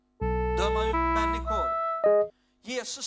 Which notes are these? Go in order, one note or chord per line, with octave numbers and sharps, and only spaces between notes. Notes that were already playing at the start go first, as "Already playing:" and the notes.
B1 A4
E4
E5
G#4 D#5